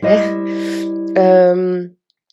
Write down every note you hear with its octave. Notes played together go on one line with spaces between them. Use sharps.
G3 E4 C5 D#5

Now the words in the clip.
Hè? Um,